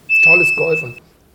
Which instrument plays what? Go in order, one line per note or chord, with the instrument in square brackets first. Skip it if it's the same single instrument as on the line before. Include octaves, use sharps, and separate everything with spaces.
[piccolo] E7